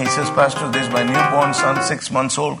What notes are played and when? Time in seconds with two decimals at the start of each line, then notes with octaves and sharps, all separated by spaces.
0.05 C3 G4
0.22 D#3
0.39 C3
0.56 G#3
0.73 C3 G#4
0.91 C3
0.96 G#4
1.08 C3
1.14 F#4 G4
1.24 G#3
1.41 G3 F#4
1.58 E3 F4
1.75 A2 F#4